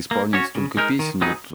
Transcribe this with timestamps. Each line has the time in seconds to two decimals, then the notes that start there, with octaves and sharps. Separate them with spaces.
0.11 A#3
0.33 C#4 F#4 C#5
0.55 C#3
0.77 G#3 D#4 A#4
0.99 D#3
1.21 F#3 B3 D#4 G#4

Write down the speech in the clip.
исполнять столько песен? Вот э,